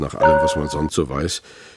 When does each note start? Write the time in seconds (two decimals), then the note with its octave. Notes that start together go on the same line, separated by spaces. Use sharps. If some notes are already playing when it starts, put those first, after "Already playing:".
0.21 C#5 A#5 F#6